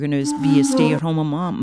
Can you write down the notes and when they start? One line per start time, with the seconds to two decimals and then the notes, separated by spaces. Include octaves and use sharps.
0.23 D4
0.39 C#4
0.69 C4
0.80 A#3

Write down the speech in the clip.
going to be a stay at home mom.